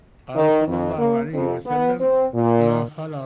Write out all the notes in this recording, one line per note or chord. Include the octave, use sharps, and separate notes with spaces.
D#3
F2
A#3
F2
B3
C4
A#2